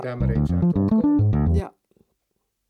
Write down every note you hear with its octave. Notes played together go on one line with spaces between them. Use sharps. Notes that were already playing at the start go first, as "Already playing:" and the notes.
C2
D2
F2
F3
G2
A3
D4
G#2
D2
E2